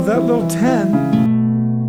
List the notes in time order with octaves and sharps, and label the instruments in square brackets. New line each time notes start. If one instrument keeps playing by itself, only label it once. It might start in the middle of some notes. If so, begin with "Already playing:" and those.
Already playing: [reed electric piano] F3 G3 [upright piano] C4
[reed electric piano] E3 [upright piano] E4
[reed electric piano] E3 [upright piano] E4
[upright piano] E4
[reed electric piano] G#3
[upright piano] C#3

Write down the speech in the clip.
that little 10